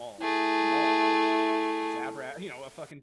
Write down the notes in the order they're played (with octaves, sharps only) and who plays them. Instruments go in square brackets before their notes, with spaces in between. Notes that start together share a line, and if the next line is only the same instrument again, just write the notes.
[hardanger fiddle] A3 G#4 [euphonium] E4